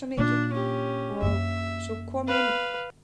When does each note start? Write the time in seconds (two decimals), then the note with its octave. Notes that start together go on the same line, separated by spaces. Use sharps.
0.17 A#2 A#3 D4
0.53 C#4 G4
1.22 F#2 A#3 E5
2.27 B4 F5